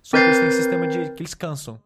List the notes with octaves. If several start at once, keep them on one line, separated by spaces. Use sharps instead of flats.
C4 A#4 B4 G6 A6 C7